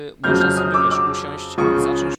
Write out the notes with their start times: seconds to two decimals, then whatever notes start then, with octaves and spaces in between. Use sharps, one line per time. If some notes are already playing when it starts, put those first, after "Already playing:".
0.24 F2 C#3 F#3 F6 G6
0.40 F6 G6
0.57 D#6 F6
0.74 D6 E6
0.90 D6 E6
1.58 C#2 C#3 F3 C#6 D#6